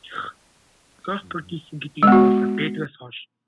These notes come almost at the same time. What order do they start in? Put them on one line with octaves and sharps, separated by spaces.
G#3 B3 F#4